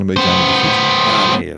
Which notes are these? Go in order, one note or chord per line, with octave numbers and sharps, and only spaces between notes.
B3 C5